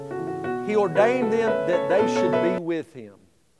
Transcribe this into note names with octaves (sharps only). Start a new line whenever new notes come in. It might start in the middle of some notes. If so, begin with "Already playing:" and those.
Already playing: C#3 A4
F#4
E3
F#4
B2 F#4
F#3
C#3 F#4 B4
A3 A4
C#4 B4 E5
C#4 A4 C#5
B4
B2 A4
A4 C#5
F#3
B4 E5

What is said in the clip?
he ordained them that they should be with him.